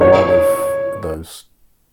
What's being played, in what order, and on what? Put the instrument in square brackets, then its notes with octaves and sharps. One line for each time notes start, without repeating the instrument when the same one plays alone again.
[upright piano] C#5